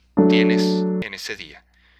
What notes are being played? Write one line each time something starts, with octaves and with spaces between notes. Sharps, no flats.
F#3 A3 D4